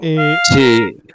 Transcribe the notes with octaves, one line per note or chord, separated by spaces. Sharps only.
F5
A#4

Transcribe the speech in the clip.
Eh, sí,